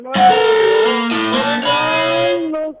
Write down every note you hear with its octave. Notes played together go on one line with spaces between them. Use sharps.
G2 F#5
A4 A#4
A#3
A2
A#3 A5
C#5 B5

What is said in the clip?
Nuevo León. Oigan lo